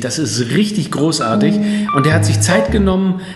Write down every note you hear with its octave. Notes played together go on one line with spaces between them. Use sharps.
E6
G#3
D6
G#2
C#5
D2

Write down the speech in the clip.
Das ist richtig großartig. Und der hat sich Zeit genommen,